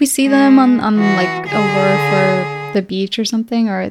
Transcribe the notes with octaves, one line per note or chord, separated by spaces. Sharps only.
G#3
E3 F#4
D3 G#4